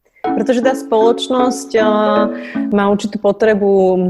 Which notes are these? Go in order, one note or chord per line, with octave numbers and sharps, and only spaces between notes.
C#4 E4 A4 F#5
C#4 E4 A4
C#4 F#4 A4
C#4 F#4 A4 F#5
B3 E4 A4 E5
C#5
B3 E4 A4 D5
A3 C#4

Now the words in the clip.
Pretože tá spoločnosť uh, má určitú potrebu